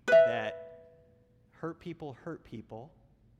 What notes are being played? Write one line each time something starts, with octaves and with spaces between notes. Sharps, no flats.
B4 E5